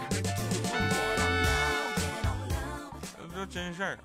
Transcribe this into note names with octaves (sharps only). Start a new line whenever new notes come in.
A4 F#5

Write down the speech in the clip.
这真事儿。